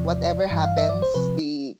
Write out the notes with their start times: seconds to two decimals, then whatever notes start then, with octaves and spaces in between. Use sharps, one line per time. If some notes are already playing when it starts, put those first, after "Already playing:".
Already playing: E2 C3 F3 D5
0.51 G2 E3
0.65 F5
0.78 E5
0.89 D5
1.02 C5
1.14 C3 F3 B4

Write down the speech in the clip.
whatever happens, the